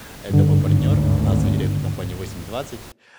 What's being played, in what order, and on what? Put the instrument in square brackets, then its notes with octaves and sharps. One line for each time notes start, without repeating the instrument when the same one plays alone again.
[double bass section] G#1 D2 [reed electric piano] G2 D3